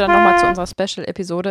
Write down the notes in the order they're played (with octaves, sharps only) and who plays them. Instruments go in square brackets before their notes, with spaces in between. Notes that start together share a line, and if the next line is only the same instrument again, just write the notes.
[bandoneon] F4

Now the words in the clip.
dann nochmal zu unserer Special-Episode